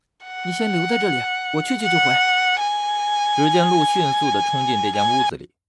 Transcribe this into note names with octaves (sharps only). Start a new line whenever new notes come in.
F#5
F#5
G#5
G#5